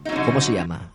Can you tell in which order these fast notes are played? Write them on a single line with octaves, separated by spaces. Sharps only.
D#4 F#3 C#4 D3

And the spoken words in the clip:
¿Cómo se llama?